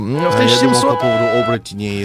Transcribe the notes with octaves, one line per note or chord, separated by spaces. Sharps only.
B4 G#5
E5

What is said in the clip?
В А я думал по 1700... поводу оборотней